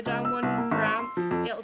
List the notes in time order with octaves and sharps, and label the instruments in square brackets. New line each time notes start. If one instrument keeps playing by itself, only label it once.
[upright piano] C#2
E6
C2
A#3
G#1
C#6
C6
F3
F2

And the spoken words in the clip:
down one ramp, it'll